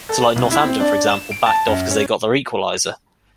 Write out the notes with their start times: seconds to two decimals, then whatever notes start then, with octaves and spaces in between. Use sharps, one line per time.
0.09 A4
0.22 F#7
0.36 C2
0.51 E4
0.64 C4
0.80 D4
1.11 E7
1.31 D7
1.46 A5
1.67 F#2
1.91 C#4